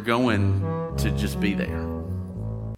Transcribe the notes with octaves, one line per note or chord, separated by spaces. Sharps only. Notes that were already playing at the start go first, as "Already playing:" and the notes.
G2
E3
C#2
F#3
E2
F#2
A1